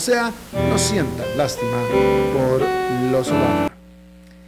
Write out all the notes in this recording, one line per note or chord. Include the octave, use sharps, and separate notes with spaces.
E2 B2 G3 D5
C5
B4
D2 C3 G3
F#4
F#2 E3 A3 D4